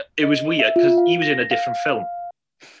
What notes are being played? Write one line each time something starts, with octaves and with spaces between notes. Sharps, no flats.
D#5
E5
F4
F5
A#6
F5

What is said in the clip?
it was weird because he was in a different film.